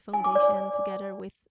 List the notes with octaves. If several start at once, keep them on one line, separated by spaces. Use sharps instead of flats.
G#5
D6
D5